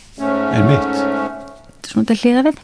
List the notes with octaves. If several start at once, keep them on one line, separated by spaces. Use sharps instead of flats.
G#2 A3 C#4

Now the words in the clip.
Er mitt svona til hlýða við.